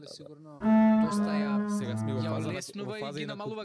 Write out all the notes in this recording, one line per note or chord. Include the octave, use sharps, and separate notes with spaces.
A3
G#3
A2